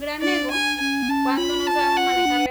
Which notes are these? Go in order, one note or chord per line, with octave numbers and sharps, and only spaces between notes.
D4 D5
G#5
C#4 G#5
B3
C#4 A5
F4 B5
A5
F#5
F4
D4